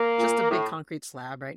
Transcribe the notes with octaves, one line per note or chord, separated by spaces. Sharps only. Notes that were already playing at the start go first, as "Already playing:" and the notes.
Already playing: A#3
A#2
A2